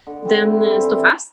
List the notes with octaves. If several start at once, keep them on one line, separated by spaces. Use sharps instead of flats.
D3
G3 C4 E4
D3
G3 C4 E4
E3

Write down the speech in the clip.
den eh, står fast.